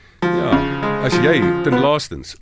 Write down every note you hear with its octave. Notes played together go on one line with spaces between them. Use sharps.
F3
C#3
G#3
F3
F3
B3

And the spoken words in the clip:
Ja, as jy ten laastens,